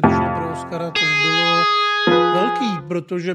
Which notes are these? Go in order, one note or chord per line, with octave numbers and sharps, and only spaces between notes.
F2 A2 C3
G#4
F3 B4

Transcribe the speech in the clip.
došel pro Oscara, což bylo velký, protože